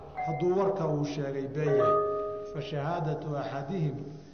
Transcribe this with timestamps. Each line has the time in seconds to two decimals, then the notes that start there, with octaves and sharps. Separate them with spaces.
0.15 D5 F#5 G5
1.66 G#4 C5 C#5 D#5 F5 G5
1.79 D#5 D6 D#6